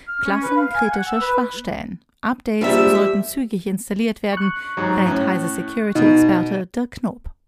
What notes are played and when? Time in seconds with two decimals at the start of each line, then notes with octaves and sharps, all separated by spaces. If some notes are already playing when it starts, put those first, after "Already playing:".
0.07 F6
0.24 C#4
0.43 B4
0.56 F5
0.75 G#5
0.91 F#5
1.07 E6
1.21 B4
2.61 A#1 F3 G3 E5
4.33 C#6 F#6
4.77 G#2 F#3
5.06 A2 C#4
5.95 B2 D#4